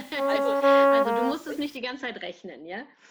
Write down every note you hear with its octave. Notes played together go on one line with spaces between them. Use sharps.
C#4
C#4
A#3